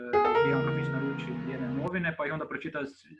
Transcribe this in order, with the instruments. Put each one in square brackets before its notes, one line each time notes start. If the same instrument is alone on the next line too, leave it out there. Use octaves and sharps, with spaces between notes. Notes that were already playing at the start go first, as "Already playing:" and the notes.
[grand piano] G#4
A4
[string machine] D#2 C#3 E3 G#3 B3 [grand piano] A#4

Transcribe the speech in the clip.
jedan kafić naruči jedne novine, pa ih onda pročita 30,